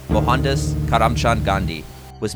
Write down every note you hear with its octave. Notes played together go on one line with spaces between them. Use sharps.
A1 D2 D3 D#3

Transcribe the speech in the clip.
Mohandas Karamchand Gandhi was